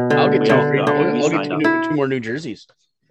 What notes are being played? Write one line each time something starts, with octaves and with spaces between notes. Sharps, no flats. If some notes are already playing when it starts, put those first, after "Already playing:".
Already playing: B2 B3
D3
D3
D3
E4